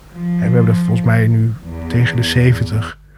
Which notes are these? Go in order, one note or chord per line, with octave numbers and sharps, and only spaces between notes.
F3
E2